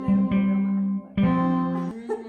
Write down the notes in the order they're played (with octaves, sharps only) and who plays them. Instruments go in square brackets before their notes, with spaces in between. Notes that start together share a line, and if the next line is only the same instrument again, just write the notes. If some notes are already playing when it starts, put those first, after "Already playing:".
Already playing: [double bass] C4
[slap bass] G3
G3
G3
[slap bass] F3 [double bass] C4